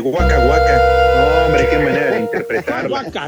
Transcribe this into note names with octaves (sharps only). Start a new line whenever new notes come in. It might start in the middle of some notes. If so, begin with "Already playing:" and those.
C2 A#4 B4 F5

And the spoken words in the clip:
Guaca Guaca. No, hombre, qué manera de interpretarla.